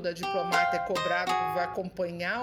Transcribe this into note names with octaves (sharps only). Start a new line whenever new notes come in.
G4
C5 F5 G5 C6
C5 D#5
F#4 G#4